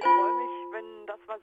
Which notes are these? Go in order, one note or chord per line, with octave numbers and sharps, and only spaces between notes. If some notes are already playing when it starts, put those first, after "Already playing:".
F4 C5 G#5